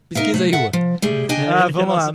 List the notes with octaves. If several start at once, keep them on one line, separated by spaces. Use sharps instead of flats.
D#4 A#4 E5 F5
C3 F#3 A3
A4 E5 F#5
F3
G3 A3 G#4
D4 D#5 G5 G#5